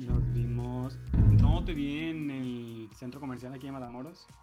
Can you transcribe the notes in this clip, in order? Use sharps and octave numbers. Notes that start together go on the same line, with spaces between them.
B1
G#2 E3
B3